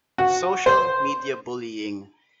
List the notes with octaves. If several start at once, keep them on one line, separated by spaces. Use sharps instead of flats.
F#4
C5